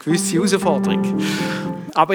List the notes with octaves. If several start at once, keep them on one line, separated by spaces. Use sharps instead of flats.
G3
A#3
G3
G3
F3
D#3
F3
F3